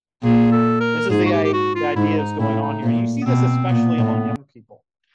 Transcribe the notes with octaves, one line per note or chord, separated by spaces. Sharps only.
A#2 G#4
A4
A#4
G#2 G#4
F#4
G4
G4
F#4
F4
G#2 E4
D#4
A2 E4
D#4
A#2
B3
B2 C4
A#2 B3
A2